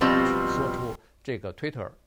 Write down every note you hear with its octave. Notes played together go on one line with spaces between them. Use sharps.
B2 F3 G3 C4